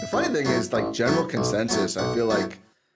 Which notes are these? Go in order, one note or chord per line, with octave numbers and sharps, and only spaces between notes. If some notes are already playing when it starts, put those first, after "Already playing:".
Already playing: E5
A1
A2 F#3 B3
A1
A2 F#3 B3
B1
A2 F#3 B3
B1 F#5
A2 F#3 B3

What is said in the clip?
The funny thing is, like, general consensus. I feel like